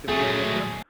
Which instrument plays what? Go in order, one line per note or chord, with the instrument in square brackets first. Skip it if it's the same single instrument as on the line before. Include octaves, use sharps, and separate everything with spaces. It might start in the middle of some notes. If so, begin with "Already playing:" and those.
[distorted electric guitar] F#3 A3 [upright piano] G#4